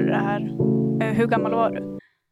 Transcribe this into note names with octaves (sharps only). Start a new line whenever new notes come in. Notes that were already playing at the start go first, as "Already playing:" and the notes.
Already playing: C#3 E3 A3 C#4 F#4
C#3 E3 A3 C#4 F#4
G3 D4 F#4 B4 D5